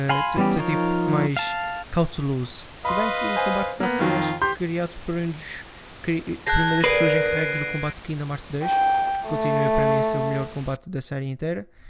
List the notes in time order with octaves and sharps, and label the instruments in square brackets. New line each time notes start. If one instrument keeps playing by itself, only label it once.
[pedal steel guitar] F5 G#5 B5 C6
E3 G3 B3 C#4 G4
F3 D#4 F4 A#4 C#5
F5 A5
[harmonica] B4 D#5 F5 [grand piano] B5 C6
[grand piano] C5 G#5
A#3 B3
[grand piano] F2 D#3 [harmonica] F4
[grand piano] G4 C6 G6
[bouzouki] G#4 G5 [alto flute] A5 [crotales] F#6 G#6 A#6
[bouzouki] D3 G#4 [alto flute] A#4 [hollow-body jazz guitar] B4 [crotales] C7 D7 D#7
[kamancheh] G5
A3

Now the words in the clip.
Estou tipo mais cauteloso. Se bem que o combate está a ser, acho que, criado por um dos por uma das pessoas encarregues do combate de Kingdom Hearts 2, que continua para mim a ser o melhor combate da série inteira,